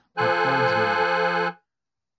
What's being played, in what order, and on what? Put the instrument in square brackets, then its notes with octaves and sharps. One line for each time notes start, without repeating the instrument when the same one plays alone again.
[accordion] F3 A4 C5 G#5 F#6